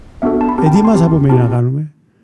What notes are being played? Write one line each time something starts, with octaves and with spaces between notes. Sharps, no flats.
B3 D4 F#4 A4 E5
A5
B5
C4 G4 A5
G5
A5
C6
C4 G4
C4 E4 G4 A5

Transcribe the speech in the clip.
Ε, τι μας απομένει να κάνουμε;